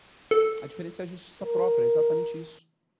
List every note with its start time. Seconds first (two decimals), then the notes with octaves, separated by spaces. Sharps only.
0.31 A4
1.41 A#4